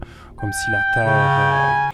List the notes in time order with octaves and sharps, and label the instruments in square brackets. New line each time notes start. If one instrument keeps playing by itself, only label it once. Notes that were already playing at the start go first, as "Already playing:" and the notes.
[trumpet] G5
[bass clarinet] C#3
[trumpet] G#5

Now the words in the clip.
comme si la terre euh,